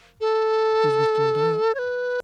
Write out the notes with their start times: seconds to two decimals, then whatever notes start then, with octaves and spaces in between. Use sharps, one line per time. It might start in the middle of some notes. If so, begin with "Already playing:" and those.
0.21 A4
1.75 C#5
1.79 B4